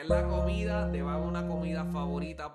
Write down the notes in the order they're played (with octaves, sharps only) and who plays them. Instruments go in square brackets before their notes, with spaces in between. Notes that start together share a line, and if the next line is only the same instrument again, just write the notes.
[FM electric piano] C#2 C5 D#5 [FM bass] F3